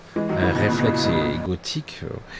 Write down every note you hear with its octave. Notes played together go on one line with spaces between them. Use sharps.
E3 G#3
D#3 F#3
C#3 E3
B2 D#3
A#2 C#3
A#2 C#3
G#2 B2
A#2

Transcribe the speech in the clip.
un réflexe égotique,